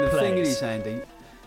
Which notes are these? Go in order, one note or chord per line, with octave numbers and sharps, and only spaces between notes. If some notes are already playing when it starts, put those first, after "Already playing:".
Already playing: C#5